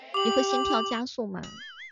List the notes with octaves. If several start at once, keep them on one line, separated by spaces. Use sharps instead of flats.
G4 D6 F#7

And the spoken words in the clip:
你会心跳加速吗？